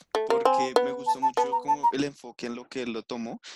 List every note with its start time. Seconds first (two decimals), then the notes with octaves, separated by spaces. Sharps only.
0.15 A3
0.30 A#3
0.45 C4 G#5
0.76 B3
1.07 A5
1.22 A5
1.37 B3 A5
1.52 A#5
1.68 A5
1.83 A#5